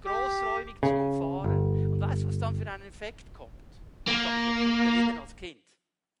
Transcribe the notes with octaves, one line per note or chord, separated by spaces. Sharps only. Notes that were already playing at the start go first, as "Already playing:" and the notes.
G4
C#3
G1
A#3